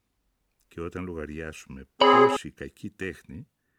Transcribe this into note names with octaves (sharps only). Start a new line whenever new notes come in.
C4 G#4 C#5 B5